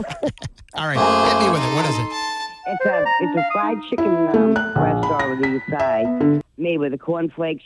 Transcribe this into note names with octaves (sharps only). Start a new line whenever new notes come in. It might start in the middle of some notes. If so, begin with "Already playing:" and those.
F#2 A3 A#3 G#4 C5
D#4 A4 C6
A5
F#5
C5
D5
A#5
D4
F5
D#6
D#4
E4
A3
F#6
A#1
B5
A#6
B6
E5
B3
D3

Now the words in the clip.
all right, hit me with it. What is it? It's a it's a fried chicken um, breast or the thigh, made with the cornflakes.